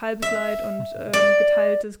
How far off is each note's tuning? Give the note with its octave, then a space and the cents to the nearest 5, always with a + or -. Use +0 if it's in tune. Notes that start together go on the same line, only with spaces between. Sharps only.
E5 +0
D5 +10